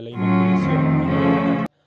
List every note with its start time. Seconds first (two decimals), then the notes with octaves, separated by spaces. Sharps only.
0.15 A2 F#3 A3 C#4 F4
0.61 F2 D#3 A3 C4
1.07 C#3 F3 A3 C#4 A4